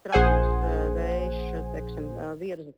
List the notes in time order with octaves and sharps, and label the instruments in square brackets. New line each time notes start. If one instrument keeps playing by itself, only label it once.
[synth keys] A#1 G#4 C5 F#5 G#5